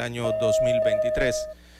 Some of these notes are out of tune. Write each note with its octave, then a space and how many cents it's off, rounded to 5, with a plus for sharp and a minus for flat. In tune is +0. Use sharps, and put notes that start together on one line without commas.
D#5 +35
D#5 -5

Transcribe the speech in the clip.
año 2023.